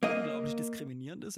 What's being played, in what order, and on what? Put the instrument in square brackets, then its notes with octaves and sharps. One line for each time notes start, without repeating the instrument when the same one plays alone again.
[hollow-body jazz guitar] A#3 D#5